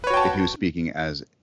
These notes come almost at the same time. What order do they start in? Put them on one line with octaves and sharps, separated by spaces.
B4 C#5 F#4 G5 A5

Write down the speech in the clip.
if he was speaking as